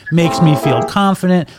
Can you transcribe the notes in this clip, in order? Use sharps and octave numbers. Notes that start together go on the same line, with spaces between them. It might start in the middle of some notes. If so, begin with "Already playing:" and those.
A2 C3 C4 C#4
A#3 E4 G4 G#4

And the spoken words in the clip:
makes me feel confident.